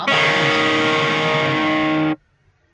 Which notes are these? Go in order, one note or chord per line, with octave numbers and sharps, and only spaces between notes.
D#3 C#4